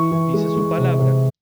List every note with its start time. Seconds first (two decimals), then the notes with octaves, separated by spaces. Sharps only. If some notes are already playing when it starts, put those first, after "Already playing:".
Already playing: E3 C#6
0.12 E3
0.34 G#3
0.56 G#3
0.78 C3
0.99 C3